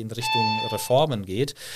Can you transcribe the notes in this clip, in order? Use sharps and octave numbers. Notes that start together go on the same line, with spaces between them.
A5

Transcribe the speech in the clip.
in Richtung Reformen geht,